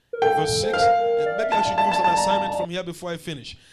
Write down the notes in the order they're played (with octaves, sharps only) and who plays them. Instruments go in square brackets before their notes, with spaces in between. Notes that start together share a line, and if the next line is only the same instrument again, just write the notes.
[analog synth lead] A#4
[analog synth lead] A4 [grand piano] G5
[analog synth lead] C5
[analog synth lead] A#4 [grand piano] F5
[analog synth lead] D5
E5
[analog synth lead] E5 [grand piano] A5
[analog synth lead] D5
[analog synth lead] E5 [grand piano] A5
[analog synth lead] D5 [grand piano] A5
[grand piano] A5
A#5
A5